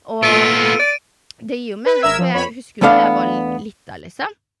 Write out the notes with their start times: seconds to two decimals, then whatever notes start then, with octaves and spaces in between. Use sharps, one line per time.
0.23 A#2 A3 B3 F4 A4 D7 D#7
0.79 D5
1.86 B4
2.02 G#1 A#4 E5 E6 G#6
2.18 F3
2.34 F2 C#5 B5
2.81 E2 A3 B3 D4 F5